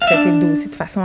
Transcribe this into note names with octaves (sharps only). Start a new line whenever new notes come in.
F5
E5
D4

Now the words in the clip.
traité le dossier de façon